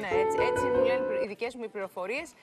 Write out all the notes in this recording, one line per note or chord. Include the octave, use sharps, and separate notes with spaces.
A4
B4
B4
C5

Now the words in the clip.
Ναι, έτσι, έτσι μου λένε οι δικές μου πληροφορίες.